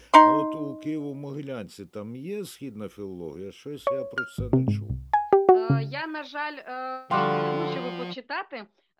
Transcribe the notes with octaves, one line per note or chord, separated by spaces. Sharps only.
D#4 C6
C#5
F6
G#1
C3
G#2
C2
G#5
G4
F#4
C#3
D3 F3 G3 F#4 F5 G5 C6 D6